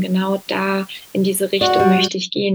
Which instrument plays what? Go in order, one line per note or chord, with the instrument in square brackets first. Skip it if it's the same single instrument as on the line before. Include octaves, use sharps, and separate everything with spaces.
[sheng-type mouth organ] F#4 [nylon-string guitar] D5
[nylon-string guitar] G3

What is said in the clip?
Genau da in diese Richtung möchte ich gehen.